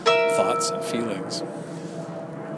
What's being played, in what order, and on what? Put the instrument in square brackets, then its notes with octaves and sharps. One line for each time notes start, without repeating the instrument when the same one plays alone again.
[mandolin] A#4 E5 E6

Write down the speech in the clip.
thoughts and feelings.